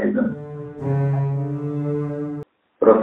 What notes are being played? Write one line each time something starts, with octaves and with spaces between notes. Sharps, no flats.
D3
C#3
D3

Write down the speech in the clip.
itu. Terus